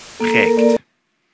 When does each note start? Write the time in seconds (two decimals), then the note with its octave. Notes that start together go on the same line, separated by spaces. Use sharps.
0.20 A#3 A4
0.39 A#4
0.57 A#3 D5